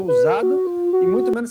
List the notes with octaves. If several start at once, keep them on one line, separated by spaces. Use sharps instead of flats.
B4
A#4
F#4
F4
F#4